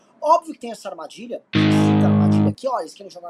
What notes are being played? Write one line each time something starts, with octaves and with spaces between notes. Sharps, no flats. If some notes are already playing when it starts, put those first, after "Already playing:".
G#2 D#3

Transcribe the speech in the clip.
Óbvio que tem essa armadilha, a gente cita a armadilha aqui, ó, eles querem jogar